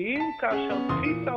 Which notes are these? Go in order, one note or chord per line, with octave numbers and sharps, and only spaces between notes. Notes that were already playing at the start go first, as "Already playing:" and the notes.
A5 B6
C#4 G#4 F#5
B3 C#4
F#1 E2 C6 D#6
A#2 E3 C#7 D#7